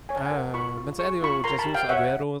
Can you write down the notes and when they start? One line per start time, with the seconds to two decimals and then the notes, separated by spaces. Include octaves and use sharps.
0.09 C#5 G#5
0.17 A5
0.25 F#5 G#5
0.32 A#4
0.54 F4 B5 C#6
0.77 F4
0.99 G#4 C#6
1.22 F4 B5 C#6
1.44 A#4 A#5 C6
1.59 A5 B5
1.66 G4
1.74 F5 G5
1.89 C#5 E5 F#5